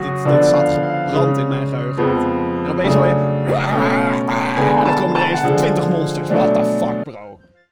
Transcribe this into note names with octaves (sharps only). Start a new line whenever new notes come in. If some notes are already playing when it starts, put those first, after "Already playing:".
Already playing: F#2 C#3 F#3 F#4 G#4
D3 F3 B3 D4 D5
F5
F5
C#3 G#3 C#4
F2 F3 G#3 B3
C#3 F#3 A3 D4 G#5
B2 A3 C#4
D3 G#3 B3 G#5
A5
A5
F#5
D3 F3 G#3 G#5
B2 F#3 A3 D4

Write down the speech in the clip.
Dit, dit staat gebrand in mijn geheugen, dit. En opeens hoor je... En dan komen er eens 20 monsters. What the fuck, bro.